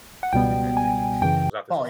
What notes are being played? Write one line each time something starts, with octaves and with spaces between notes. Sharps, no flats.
F#5
C#2 B2 G3 B3 G5
G#5
F#2 C#3 E3 G5